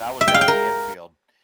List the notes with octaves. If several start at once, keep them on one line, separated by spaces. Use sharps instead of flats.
E5
G5
F5
G5
A#4